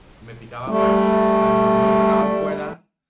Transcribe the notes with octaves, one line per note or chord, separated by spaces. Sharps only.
G3 A3